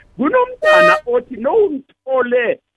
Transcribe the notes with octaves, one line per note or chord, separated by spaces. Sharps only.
D#5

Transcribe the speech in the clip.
kunomntana othi nowumthole